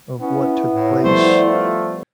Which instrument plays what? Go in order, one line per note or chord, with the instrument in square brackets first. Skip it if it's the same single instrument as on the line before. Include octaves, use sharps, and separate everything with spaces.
[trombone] B3 [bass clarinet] C#4 [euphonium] E4
[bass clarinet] A2
[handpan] F3 G3 B3 [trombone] A3 [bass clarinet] C5
[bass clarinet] F4